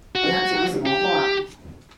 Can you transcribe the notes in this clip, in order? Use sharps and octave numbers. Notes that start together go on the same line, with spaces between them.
F#4
G4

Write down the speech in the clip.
我要讲什么话，